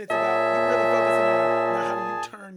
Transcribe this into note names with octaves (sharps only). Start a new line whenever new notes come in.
A#2 G#4 C#5 E5 G#5 A5